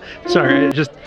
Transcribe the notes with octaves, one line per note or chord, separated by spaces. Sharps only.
F4
C#4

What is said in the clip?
Sorry, I just